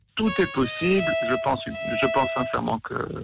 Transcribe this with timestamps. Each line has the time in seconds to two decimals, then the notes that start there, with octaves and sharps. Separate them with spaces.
0.24 C#5
0.62 D#5
0.98 E5
1.72 E5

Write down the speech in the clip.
tout est possible. Je pense, je pense sincèrement que